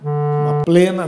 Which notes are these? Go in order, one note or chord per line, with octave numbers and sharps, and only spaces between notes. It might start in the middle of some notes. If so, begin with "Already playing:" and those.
D3